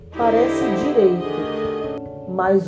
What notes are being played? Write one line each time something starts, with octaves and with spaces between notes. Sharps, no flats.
D#4 E4 G4 A4 C5 D#5
D3 D#3 A3 G4 G#4 D#5